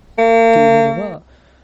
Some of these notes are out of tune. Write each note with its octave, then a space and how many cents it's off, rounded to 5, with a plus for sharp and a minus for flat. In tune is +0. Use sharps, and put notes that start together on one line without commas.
A#3 -40